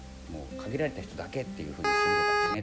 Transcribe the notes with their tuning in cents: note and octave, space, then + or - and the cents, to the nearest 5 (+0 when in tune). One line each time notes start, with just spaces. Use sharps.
G#4 -5